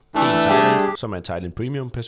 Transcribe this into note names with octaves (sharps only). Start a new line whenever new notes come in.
E3 A3 D4
G3 G4 G#4